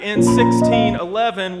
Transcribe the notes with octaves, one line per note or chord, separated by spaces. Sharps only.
A#2 F3 A#3 C#4
B5
A#5
D#5
F5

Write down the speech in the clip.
in 1611,